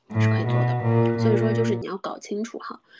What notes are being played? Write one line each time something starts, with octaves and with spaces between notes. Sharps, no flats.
A2
B2
A#2
A#2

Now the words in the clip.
是可以做的。所以说，就是你要搞清楚哈，